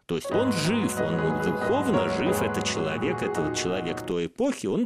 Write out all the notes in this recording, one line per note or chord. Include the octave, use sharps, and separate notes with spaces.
C#5
G#2 B4 D#5
F#3
G#2
F#3
F#3 B4 D#5
F#3
G#4 B4
F#3
G#4 B4
F#3
G#2 B4 D#5
F#3
F#3 A#4 C#5
F#3
G#2 G#4 B4
F#3
F#3
F#3
A#2 F#4
G#4
F#3 F#4
A#2 G#4
D#4 F#4
A#2
A#2
A#2
F#3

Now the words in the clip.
То есть он жив, он духовно жив, это человек, это вот человек той эпохи, он